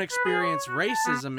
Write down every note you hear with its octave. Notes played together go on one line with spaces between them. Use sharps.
B4
G#4
C#5
F#4
A5
B3